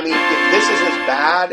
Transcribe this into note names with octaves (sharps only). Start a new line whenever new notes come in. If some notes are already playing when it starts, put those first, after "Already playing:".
C4 D4 F4 C#5 A5 C6